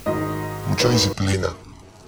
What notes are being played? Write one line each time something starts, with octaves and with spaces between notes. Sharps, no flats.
G#2 D#3 F#3 D#5
D#2 D#3 F#3 B4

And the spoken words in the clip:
mucha disciplina.